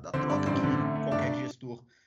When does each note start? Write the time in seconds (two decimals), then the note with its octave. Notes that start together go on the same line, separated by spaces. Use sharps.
0.13 D3 C4 C5
0.30 G2 D4 D5
0.46 A1 C4 C5
0.63 D3
0.79 A3
0.95 A3
1.11 G1 D4 D5